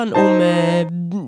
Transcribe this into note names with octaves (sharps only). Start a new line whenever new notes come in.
D#4 C5 A5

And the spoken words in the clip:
om eh,